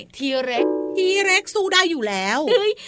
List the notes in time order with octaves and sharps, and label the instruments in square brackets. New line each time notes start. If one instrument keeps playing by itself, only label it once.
[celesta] D#4 F4 F#4 A4 B4 D5